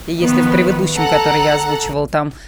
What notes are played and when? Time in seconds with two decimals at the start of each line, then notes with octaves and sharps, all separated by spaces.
0.18 D#3 F3 B3
0.97 A4 F#5 A#5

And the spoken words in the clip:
И если в предыдущем, который я озвучивал, там,